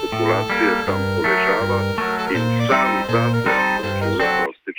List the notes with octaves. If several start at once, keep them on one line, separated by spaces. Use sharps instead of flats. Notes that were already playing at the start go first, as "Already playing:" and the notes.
Already playing: A4
A2
G3 A#3
G2 A#4
F#3 A3
G2
F#3 A3
A4
A#4
A#2 A4 C5
D5
G3 C4 D#4 A4
C5
A#2 A4 C5
A#4
G3 C4 D#4 A4 D5
C5
G2 A4 C5
D#4 A#4
F#3 C4 D4 A4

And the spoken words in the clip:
populacije tam poležava in sam zase preživlja prosti